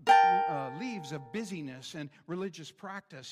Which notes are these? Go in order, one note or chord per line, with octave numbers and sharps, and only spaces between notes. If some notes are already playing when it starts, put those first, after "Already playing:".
A#4 G5 A5